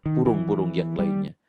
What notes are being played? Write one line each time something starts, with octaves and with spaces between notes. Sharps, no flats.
D#3
E3
G3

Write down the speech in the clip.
burung-burung yang lainnya.